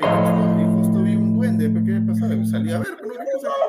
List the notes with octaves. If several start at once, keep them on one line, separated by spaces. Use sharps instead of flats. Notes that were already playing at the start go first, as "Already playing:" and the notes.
A2 F3 C#5 D#5 C6